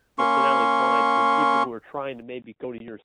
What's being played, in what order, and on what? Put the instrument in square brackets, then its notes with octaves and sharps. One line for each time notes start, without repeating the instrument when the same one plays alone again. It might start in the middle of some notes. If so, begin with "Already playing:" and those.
[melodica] A#3 C#4 C6 C#6